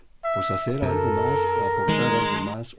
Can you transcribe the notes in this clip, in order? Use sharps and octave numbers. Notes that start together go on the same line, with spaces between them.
E5
F#2 A4 A#4
D#3 G#3 A#5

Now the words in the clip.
pues a hacer algo más o aportar algo más